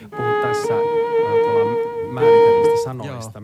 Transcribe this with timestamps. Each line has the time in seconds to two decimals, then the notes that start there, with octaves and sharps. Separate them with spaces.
0.16 G#4
0.68 A#4
2.22 A#4